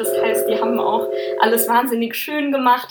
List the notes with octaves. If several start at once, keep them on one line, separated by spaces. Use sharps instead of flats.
F4 F#4 G#4 C5 C#5 E5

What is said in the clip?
Das heißt, die haben auch alles wahnsinnig schön gemacht.